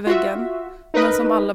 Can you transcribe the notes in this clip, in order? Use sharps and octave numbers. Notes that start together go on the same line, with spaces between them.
F4 F#4 E5
D#4 A#4 B4 D#5